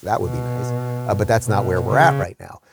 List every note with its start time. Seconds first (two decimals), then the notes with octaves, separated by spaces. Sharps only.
0.23 B2
1.47 B2
1.89 C#3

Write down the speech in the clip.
That would be nice. Uh, but that's not where we're at right now.